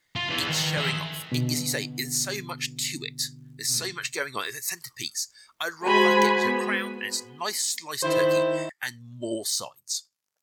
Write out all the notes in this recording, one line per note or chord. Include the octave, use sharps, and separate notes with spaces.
F4
E2 E3
D#3
G#4 E5
B2 D3
G#3 F#4 C5 G#5 B5
B3
D#3 E4 C5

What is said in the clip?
it's showing off. It, as you say, there's so much to it. There's so Hmm. much going on. It's a centerpiece. I'd rather get to a crown and it's nice sliced turkey and more sides